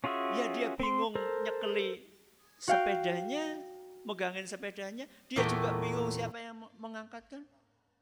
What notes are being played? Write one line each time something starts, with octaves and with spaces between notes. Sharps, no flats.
C#4 F4 F#4 G#4 E5
C4 C6
A4 A#4 C5
F#4 F5 G5
E2 A#2 A3 A#4 C#5 G5